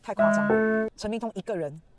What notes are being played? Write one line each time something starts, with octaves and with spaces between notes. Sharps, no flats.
G#3 E5
A3 A4